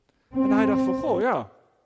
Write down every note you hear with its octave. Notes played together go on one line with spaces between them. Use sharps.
C4